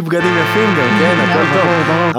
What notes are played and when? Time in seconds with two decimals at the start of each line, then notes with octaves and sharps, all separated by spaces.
0.18 A2 F3 A4
0.79 A4
1.38 G4
1.68 C4